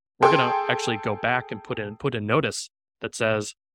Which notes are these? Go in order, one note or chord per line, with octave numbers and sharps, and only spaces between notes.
G#4 A4 G5 C6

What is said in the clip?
we're gonna actually go back and put in put a notice that says